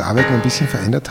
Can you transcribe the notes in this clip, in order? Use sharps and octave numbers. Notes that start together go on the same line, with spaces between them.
F#1 G#4 A#6